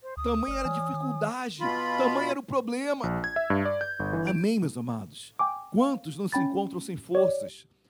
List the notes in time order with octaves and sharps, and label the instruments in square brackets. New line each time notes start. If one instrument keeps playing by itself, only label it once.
[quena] C5
[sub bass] D2 [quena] D#6
[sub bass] G1 [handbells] D5 F6
[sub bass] E3 [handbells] C#5 G#5
[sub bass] D#3
[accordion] B2 F4 B5
[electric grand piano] A#1
G#6
E5
G2
D5
G6
G1
E3
D7
[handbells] G5 G#5 D6
F5
C#4 G5 B5 A6
C#5 D5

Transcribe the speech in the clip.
tamanha era a dificuldade, tamanho era o problema. Amém, meus amados? Quantos não se encontram sem forças?